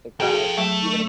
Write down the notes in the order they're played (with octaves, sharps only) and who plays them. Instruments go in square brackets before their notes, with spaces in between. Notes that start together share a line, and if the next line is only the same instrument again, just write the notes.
[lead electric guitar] F3 G5 [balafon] F#4 G#4 A4
[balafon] F#3 [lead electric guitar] A3